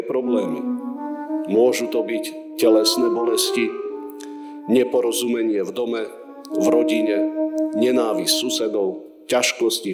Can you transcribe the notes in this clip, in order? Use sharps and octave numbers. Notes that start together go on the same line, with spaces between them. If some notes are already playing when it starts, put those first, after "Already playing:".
B3
C#4
B3
C#4
D4
D4
D#4
E4
F4
F#4
G4
G#4
D4
C#4
D#4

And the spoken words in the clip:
problémy, Môžu to byť telesné bolesti, neporozumenie v dome, v rodine, nenávisť susedov, ťažkosti